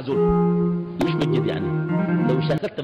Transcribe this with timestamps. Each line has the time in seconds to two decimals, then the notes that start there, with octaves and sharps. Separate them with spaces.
0.12 F3 G#4
1.00 D#3 F4
1.30 G4
1.59 D#3 F4
1.89 F3 D#4
1.99 G3
2.08 F3
2.19 D#3 A#3